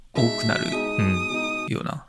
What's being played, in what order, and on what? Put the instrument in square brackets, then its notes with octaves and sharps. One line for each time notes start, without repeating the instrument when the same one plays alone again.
[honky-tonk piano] B2 G#3 D#4 [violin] E5
[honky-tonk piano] B2 G#3 D#4 [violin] D#6
[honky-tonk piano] B2 G#3 D#4